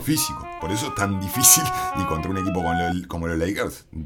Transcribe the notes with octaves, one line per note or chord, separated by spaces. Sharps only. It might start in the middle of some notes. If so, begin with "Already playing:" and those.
D#4
F4
D4
G#4
D4
F#4
C#4
F4
G#4
E5
F#5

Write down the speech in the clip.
físico. Por eso es tan difícil y contra un equipo como, lo- como los Lakers,